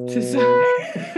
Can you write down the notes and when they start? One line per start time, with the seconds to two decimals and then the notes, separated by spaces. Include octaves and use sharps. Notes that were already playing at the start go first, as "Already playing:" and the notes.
Already playing: B2
0.37 B4